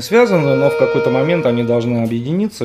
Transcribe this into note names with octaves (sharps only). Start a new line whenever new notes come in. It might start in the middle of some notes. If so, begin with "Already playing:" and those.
A#4 D#5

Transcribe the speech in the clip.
связаны, но в какой-то момент они должны объединиться